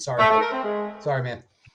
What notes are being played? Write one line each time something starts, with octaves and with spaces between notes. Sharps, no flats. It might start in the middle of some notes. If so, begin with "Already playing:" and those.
A3
A3
A#4
C4
G#3